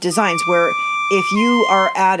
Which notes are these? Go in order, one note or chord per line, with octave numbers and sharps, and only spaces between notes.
D6
C6